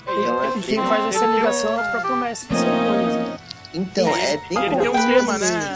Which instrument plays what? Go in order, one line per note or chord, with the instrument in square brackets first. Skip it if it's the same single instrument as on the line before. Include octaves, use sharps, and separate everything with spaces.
[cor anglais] C5
C4
A4
C#5
F5
G4
[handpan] F3 A3 C4 [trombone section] A#3 [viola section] C#4 D#4 D#5
[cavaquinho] A#5
[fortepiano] F5 G#5 D#6
G#4
[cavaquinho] B4 G5